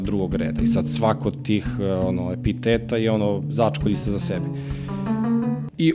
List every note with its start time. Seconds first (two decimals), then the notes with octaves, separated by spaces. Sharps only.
0.04 D3 G#3
0.31 A#3
0.59 C#3 A#3
0.72 D3
0.85 D3
0.98 D3
1.12 C#3
1.39 C3
1.65 B2 B3
2.01 B3
2.73 A3
3.02 B2
3.11 C3
3.19 C#3
3.27 D3
3.80 C#3 G3
3.94 F#3
4.01 B2
4.07 C3 F#3
4.21 F3
4.34 C#3 E3
4.70 F#3
4.88 G3
5.06 A3
5.24 A#3
5.42 D3 B3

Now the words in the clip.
drugog reda. I sad svako od tih uh, ono, epiteta je ono začkoljica za sebe. I